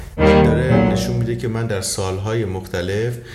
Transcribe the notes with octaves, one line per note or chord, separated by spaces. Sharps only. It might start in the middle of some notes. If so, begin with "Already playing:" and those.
D#2 D#3 G3 A#3
B1 A#2 F#3